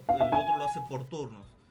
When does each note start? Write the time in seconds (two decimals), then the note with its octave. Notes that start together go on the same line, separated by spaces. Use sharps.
0.09 F5
0.20 E5
0.32 G#5